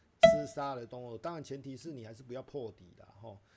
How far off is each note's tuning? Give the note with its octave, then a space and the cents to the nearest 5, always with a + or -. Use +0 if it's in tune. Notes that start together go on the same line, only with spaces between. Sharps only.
E5 +10